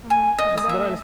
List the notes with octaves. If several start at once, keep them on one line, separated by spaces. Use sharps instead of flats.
G#5
D#5
D#6
E5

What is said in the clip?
Мы собирались